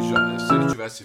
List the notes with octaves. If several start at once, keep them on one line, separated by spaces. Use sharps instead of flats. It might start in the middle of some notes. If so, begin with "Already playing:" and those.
Already playing: A#2 F3
F6
C#3 E3 E6